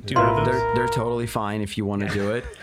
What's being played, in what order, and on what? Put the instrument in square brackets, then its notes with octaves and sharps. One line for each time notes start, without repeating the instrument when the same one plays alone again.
[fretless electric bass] A#1 A2 [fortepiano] B3 E4 F4 [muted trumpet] A#4 [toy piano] C6